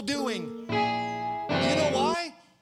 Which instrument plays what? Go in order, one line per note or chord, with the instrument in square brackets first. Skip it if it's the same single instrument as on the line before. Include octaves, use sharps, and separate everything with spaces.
[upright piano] A#3 A4
[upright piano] A#1 [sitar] E4 G#4
[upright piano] G1 F#2 G5 [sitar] C3 E3 D4
[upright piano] F#3 G#3 A#3